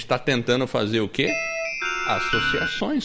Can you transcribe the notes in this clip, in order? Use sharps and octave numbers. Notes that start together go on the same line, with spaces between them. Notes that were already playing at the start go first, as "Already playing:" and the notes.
E5 C7 D#7 E7
D7
F4 F#4 A#5 D6 E6 G6 F7
D2 C4 F6 F#6 D7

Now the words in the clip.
está tentando fazer o quê? Associações